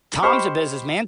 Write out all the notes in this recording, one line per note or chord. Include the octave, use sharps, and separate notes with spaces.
G4 C5 D#5 B5 C#6 F6